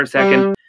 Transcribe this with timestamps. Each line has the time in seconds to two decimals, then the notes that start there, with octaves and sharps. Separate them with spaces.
0.17 G3